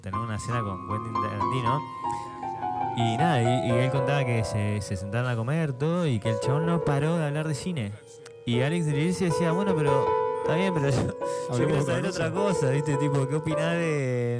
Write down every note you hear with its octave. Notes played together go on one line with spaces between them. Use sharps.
C6 D6
C#6 D#6
C6 D6
C6 D6
B5 C#6
A#5 C6
G#5 A#5
G5 A5
F#5 G#5
G#5
G5 A5
F5 G5
F#5 G#5
E5 F#5
C5 D5
B4 C#5
B4 C#5
A4 B4
A4 B4
A#4
A4
A#4
A4 B4
A4 B4
A#4
A4 B4
A4 B4
A#4 C5
B4 C#5
B4 C#5
A#4 C5
A4 B4
A#4
A#4
A4 B4
C5 D5